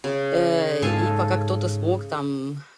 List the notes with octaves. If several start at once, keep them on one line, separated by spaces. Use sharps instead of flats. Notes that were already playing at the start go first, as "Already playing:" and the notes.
C#3
G#2 A4 F5 G#5